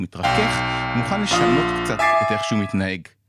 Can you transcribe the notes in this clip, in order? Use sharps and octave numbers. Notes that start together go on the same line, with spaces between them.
B1 F5 G5
A#1 F4 F5 D#6
E5 G#5 D6 A6 C7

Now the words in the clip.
מתרכך ומוכן לשנות קצת את איך שהוא מתנהג